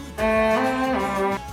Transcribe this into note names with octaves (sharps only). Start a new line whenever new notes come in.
A3
C4
G3